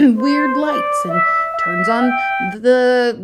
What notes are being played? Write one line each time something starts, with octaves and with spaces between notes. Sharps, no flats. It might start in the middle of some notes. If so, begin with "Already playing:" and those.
C5
D5
E5
E5
G5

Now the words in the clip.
weird lights and turns on the